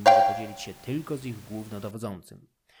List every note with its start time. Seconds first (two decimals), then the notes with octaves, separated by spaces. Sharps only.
0.06 C#5 F5 G5